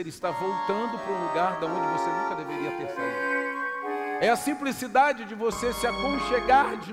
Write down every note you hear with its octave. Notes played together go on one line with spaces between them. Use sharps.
D4 C#5 F5 A#5 C6 C#6
D#4 G4 C#5 D#5 E5
C#4 F4 G4 A4 A#4
F4 A4 G5 B5
F#4 C#5 F5
C#4 B4 C6 G6
C#6
D4 G#4 F#5
G#1 G3 D#4 C6 C#6
A3 F4 G#4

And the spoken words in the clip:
estar voltando para um lugar da onde você nunca deveria ter saído. É a simplicidade de você se aconchegar de